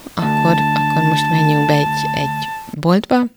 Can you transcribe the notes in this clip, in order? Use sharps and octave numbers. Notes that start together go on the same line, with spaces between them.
D2 A5